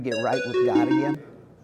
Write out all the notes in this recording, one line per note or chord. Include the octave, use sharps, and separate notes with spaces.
C#5
B4
F#4
D#4
D#4